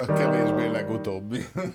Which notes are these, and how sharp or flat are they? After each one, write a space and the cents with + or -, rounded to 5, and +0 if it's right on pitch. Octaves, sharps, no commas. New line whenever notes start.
D#3 +5 G3 -10 D#4 -5